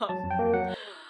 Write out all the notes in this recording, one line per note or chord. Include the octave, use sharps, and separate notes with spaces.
F#3 A5
F2
G5
A#3
F#3 F#5